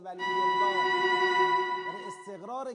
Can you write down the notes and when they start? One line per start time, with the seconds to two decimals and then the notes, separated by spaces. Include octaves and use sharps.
0.18 F#4 B5